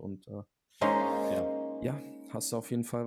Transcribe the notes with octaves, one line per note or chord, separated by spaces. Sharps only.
G#3 A#3 C#4 D#4 C5